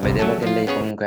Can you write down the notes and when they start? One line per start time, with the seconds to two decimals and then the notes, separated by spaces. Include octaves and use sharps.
0.03 G1 C2 C3
0.19 F#3 A3 C#4 A4
0.43 F3 F4
0.67 B3 C#4 G#4 C#5